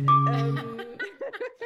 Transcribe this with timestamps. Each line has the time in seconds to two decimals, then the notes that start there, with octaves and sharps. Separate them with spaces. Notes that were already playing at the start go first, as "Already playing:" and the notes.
Already playing: C#3
0.08 D6